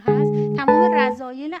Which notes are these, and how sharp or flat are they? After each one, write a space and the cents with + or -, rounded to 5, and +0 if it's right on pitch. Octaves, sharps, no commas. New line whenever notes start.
D3 +0 G#3 +0 G#4 +0
A3 -30 B4 +0 A5 -5